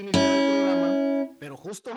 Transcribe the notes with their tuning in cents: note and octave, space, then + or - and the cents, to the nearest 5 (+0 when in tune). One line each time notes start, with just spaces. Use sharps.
C#4 +0 E4 -25